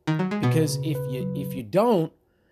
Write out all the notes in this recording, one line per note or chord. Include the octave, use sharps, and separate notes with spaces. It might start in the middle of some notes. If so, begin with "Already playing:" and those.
D#3
F#3
G#3
B2 B3 B4
C#3
B4
F#3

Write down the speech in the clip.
Because if you if you don't,